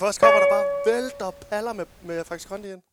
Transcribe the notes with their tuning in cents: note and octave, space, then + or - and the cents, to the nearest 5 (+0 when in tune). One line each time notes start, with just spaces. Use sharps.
C#5 +40